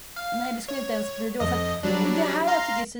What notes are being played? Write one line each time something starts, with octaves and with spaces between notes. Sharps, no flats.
F5
C#5
F2 D#5
F#3 G3 D4
F5 A#5 C6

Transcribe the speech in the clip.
Nej, det skulle inte ens bli då. För att, och det här jag tycker är så